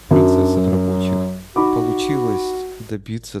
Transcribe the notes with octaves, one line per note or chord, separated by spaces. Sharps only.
F#2 D4
F#3
D#4 F#4 B5 D6